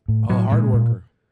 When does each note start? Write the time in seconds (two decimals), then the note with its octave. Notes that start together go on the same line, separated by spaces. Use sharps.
0.08 A2
0.30 A2 F#3
0.52 A#2 G#3
0.73 A#2